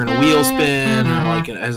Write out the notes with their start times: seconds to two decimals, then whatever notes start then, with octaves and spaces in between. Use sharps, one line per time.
0.07 C4
0.86 A3
1.05 E3
1.19 D#3
1.24 E3